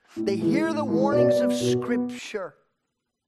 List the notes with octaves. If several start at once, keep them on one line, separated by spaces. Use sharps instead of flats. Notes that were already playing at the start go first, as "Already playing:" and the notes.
A2
E3 G#3
A2
E3 G#3
B2 D5
B3
B2
B3